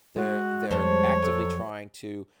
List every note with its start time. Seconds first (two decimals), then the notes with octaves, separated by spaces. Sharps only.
0.16 G#3 F#4
0.71 F2 G3 G#3 C5 C#5 A5
1.22 F#3 A4